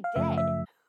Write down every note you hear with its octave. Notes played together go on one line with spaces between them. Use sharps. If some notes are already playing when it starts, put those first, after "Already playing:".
F5
F#2 C#3 F3 A3 E5
E5